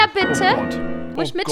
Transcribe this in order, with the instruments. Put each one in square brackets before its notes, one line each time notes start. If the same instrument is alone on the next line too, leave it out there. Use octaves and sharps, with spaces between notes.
[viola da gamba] E2 [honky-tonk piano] F3 A#3 C#4 [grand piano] F#6 A#6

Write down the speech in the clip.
Ja, bitte. Oh Gott. Muss ich oh Gott.